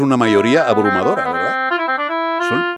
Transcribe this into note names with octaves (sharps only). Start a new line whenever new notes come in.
E4
C4
B3
C4
B3
C4
B3
C4
F4
E4
C4
D4
E4
F4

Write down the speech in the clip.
una mayoría abrumadora, ¿verdad? Son